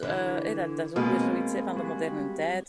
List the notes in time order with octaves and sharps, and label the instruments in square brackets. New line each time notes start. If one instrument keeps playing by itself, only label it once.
[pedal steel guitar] D3 B4 C#5 [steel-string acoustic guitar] E3
[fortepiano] B2 [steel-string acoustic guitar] G#3 A#3 [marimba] C4 [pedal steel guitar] A#4 C5 G#5
[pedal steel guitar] G3 F#4 G#4